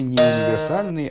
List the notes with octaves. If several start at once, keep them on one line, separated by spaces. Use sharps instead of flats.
D#3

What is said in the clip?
не универсальные,